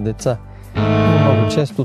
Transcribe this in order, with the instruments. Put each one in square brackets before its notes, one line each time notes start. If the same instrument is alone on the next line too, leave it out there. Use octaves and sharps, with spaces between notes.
[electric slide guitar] G#2 [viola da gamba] D#3 A3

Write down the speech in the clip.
деца. Но много често